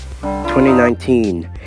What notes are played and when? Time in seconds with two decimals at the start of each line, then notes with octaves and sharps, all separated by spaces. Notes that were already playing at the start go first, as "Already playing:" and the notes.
0.23 D3 G3
0.45 F4 B5
0.67 D#4 E5